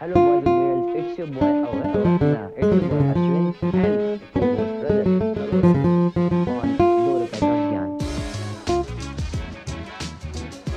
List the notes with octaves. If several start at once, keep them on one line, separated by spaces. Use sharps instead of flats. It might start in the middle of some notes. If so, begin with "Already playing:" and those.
F4
F4
D4
C#4
D4
G#3
F3
D3
G#3
F#3
F3
D3
C#3
F3
F3
F#3
G#3
C#4
B3
A3
G#3
F#3
A3
G#3
F#3
F3
C#3
F3
F3
F3
B3
C#4
F4
D4
F4